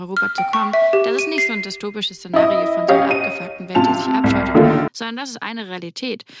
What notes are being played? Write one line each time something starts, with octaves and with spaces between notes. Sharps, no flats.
F6
G5
C#6
E5
G4
D#7
C7
E4 D#5
C#4 G4 C#5 D#5 F5
D#7
C3 F4 A5 F7
C2
D3 D#3 A3 A#3 F4